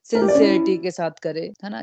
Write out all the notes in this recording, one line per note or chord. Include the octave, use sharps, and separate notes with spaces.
A#4
G4
D5
C#4
E4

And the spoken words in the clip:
सिंसियरिटी के साथ करे, है ना?